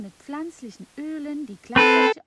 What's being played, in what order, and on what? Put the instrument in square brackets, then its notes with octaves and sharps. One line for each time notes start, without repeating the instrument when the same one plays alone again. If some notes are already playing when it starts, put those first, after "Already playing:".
[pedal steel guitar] C4 B4 [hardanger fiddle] A4